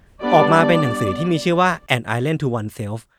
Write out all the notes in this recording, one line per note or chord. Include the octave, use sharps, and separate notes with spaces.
G3 B3 D4 D5
D5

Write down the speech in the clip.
ออกมาเป็นหนังสือที่มีชื่อว่า An Island to Oneself